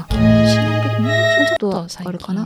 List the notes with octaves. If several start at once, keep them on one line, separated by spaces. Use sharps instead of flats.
A2 G#4 D#5
E5 A#6